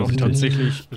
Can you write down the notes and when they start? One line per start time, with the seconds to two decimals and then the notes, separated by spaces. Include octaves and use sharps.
0.07 B2
0.15 C3
0.23 B2
0.30 C#3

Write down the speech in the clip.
auch tatsächlich ja